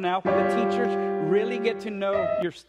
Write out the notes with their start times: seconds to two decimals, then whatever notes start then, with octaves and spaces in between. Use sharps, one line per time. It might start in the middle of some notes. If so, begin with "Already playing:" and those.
0.25 G3 F4 G4 C#5
2.13 D#5 E5